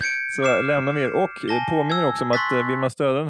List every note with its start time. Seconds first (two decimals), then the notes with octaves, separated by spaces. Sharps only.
0.01 G6 G#6 C#7 D7
0.42 D6 F6 C7 E7
1.48 G#5 A5 A#6 G7
1.90 E6 G#6
2.33 C6 C#6 E6 F#6 A6 B6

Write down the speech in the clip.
så lämnar vi er och eh, påminner också om att eh, vill man stödja den